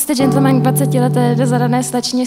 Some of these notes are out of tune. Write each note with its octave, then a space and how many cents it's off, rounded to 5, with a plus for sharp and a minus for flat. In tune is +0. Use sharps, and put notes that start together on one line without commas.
D3 +0 F#3 +30 G4 -45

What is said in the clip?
jste gentleman k 20 leté zadané slečně,